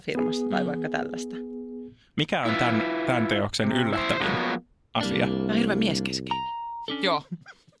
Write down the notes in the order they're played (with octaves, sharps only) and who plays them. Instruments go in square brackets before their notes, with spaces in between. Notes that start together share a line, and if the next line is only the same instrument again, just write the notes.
[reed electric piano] B3 G#4
[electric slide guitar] E4 F4 B4
C3
E4 C5
F3 F#3 G#3 A#3 B3 F#4
[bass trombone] C2 [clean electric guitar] G3 A#3 D4
[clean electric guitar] A#5
C#4 D4 A4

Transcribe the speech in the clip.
firmassa tai Mm. vaikka tällaista. Mikä on tämän, tämän teoksen yllättävin asia? Tämä on hirveän mieskeskeinen. Joo.